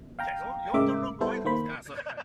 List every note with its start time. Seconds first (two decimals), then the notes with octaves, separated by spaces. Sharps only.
0.19 F5 G5 A#5
0.74 A2 C#3 G#3 A#4 E5 D6
1.21 G3 B3 E4 A4 C5
1.45 D#3 A#3 C5 B5